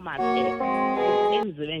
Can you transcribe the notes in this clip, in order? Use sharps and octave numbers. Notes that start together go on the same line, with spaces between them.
A#3 F#4 C#5
G#3 C4
B2 G#4